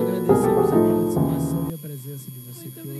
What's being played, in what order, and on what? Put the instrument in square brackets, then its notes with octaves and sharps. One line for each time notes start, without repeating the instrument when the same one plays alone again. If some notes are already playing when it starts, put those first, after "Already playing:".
Already playing: [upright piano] A#2 F#3 A#3 A4 B4
C2 B2 G#3 G#4 A#4
G4 A4
F#4 G#4
A2 F3 A3 D#4 F4
D#2 C#3 E3